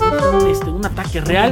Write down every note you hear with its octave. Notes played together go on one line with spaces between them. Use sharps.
A4
D4
C#5
G4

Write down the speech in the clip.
un- un, este, un ataque real.